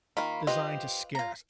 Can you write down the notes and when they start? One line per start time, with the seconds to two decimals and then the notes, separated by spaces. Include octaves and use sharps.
0.17 D#3 A#3 F4 B5
0.47 F4 G4 B4 C5 D#5
1.15 F4 A#5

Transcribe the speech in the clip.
designed to scare us.